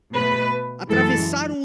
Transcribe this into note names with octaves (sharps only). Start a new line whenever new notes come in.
B2 A3 B4
F#2 E3 G#3 A4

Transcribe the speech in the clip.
Atravessaram